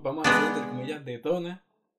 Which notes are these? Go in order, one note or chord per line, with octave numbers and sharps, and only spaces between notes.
G#3 B3 D4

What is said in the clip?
vamos a hacer entre comillas detona,